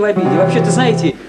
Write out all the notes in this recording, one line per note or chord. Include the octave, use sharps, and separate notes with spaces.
F#3
C3
E3